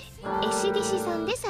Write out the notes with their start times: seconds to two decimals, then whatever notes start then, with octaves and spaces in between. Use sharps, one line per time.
0.24 A2 E3 G3 A#3 D4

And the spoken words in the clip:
えしりしさんです。